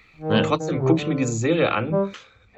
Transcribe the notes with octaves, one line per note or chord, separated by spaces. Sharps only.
D#3
D#3
D3
C3
D3
G3